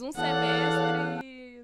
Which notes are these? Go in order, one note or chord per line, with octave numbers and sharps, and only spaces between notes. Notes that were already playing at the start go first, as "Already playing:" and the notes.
E2 A4 C#5 D5 F5 F#5 A5 F#6